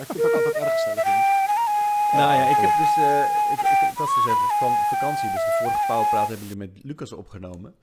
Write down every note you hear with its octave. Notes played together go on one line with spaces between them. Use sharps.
A#4
D#5
E5
E5
G5
G#5
A#5
G#5
G#5
G5
B5
C#6
B5
G#5
G5
E5
G5
G#5
G5
G#5